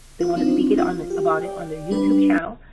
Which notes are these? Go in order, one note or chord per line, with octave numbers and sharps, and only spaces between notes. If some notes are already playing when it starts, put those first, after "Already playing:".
F4
F3 C4 D4 D#4
F4
G4
D5 G5
G3 D4 B4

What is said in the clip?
They want to speak it on the, about it on their YouTube channel.